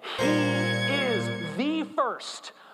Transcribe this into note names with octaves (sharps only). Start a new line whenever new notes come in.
A#2 G3 A#4 C5 G#6 C#7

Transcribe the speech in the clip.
he is the first